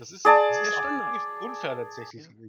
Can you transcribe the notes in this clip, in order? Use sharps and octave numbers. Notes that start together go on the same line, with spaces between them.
G#4 D5 A5